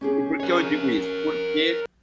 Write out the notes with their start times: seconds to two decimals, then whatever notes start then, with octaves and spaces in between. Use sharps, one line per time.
0.01 C#4 G4 G#4
0.40 A#4 C#5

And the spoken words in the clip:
E por que eu digo isso? Porque